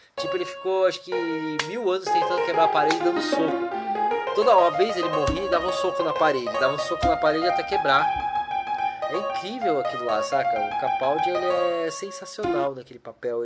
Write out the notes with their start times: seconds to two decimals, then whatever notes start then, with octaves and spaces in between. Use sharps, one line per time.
0.18 C#5
1.12 A#4
2.07 G#4
2.22 C5
2.38 A#4
2.54 G#4
2.65 G4
2.77 G#4
2.89 G4
3.00 F4
3.16 D#4
3.32 C#4
3.48 F4
3.71 G4
3.95 G#4
4.11 A#4
4.27 C5
4.42 C#5
4.58 D#5
4.74 F5
4.89 D#5
5.03 C5
5.13 C#5
5.36 C#5
5.52 D#5
5.68 C#5
5.84 C#5
5.99 C5
6.16 C5
6.47 D#5
6.54 C#5
6.78 D#5
7.02 F5
7.26 D#5
7.42 F5
7.49 G5
7.72 G#5
7.88 G5
7.99 G#5
8.04 G5
8.20 G#5
8.35 G#5
8.51 G5
8.67 G#5
8.78 G5
9.02 D#5
9.14 C#5
9.30 G5
9.62 F5
9.85 D#5
10.09 C#5
10.32 F5
10.45 F5
10.56 G5
10.71 G#5
10.87 G5
11.03 G#5
11.19 G5
11.35 D#5
11.50 C#5
12.44 F4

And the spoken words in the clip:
Tipo, ele ficou, acho que, mil anos tentando quebrar a parede e dando soco. Uhum. Toda uma vez ele morria e dava um soco na parede. Dava um soco na parede até quebrar. É incrível aquilo lá, saca? O Capaldi, ele é sensacional naquele papel.